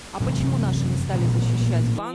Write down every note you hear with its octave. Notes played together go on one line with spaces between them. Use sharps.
F#2 C3 E3 A3
A1 A#2 F#3 B3